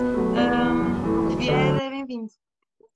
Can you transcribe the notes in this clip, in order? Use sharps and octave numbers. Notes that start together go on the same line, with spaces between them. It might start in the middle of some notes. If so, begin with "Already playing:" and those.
Already playing: B2 B4
F#3 A3
E2 D5
E3 B3
F#2
E3 A3
D2
D3 F#3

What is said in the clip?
Um, o que vier é bem-vindo.